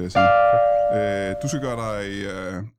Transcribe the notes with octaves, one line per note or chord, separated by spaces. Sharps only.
D5 F5 D6